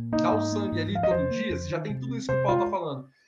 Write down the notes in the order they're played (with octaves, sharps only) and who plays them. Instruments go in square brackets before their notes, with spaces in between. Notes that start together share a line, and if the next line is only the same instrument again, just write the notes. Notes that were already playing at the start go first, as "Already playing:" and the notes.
Already playing: [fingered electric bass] A#2
[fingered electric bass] A#3 [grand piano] D#4
[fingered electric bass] G#2
A#3
G#2
[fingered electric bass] F3 [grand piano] F5
[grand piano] D#5
[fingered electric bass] F2 [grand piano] C5
[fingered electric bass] A#3
F2
D#3
C3
C4
[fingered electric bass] C3 [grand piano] C5
[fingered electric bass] G#3 [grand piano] F4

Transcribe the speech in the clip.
dar o sangue ali todo dia. Você já tem tudo isso que o Paulo está falando.